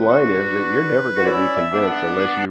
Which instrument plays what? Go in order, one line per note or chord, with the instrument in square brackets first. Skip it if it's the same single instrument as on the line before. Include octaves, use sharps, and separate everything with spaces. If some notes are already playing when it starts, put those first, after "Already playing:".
Already playing: [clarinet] B4
[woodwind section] D4 F#4
F#4
[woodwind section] C#4 E4 [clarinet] D5
[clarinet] E5
[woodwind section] B3 D4
[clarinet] F#5